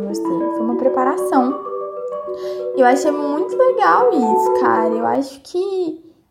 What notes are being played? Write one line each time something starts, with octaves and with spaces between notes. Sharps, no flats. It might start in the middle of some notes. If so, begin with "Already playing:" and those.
Already playing: A4
E4
E4 B5
D5
E4
F#4
D5
F#4
D5 C#6
D5 D6
G4 C#6
B4 D6
D5
B4
D5 C#6
F#4
D5
B4
F#4
D5
A4 B5
D5
F#4
B4
G4
B4
A4 F#5
A4
A5
F#4
B4 B5
E4
B4
A4